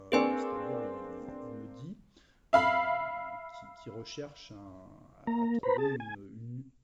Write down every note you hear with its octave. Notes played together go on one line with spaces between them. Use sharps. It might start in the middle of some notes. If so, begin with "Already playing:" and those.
A#3 C4 D4 G#4 B4 G#5
E5 F5 B5
A#3 A#5
B4 C5 A#5 B5
G#4 A5
G#5